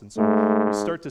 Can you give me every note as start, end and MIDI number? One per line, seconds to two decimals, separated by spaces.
0.18 0.89 44
0.18 0.71 57